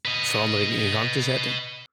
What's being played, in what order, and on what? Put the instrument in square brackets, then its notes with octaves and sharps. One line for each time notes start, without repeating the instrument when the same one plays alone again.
[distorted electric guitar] B4 D#5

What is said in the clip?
veranderingen in gang te zetten.